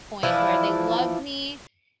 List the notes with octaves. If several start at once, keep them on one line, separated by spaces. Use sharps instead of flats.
E3 F3 D4 E4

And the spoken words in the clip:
point where they loved me